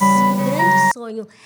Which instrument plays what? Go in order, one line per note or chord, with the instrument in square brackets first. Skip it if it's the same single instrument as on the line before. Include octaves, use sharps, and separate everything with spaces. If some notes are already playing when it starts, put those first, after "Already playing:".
Already playing: [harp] C#3 E3 G3 C#4 [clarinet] B5
[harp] B3
C#3
[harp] F#3 [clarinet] A#5